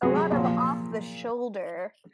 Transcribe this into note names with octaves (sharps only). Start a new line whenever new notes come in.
C3 F#3 G#4
A#2 F3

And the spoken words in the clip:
A people. lot of off the shoulder.